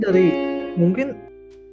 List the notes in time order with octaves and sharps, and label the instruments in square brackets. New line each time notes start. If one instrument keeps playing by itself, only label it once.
[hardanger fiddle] C#4 [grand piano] F4 G#4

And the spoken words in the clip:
dari mungkin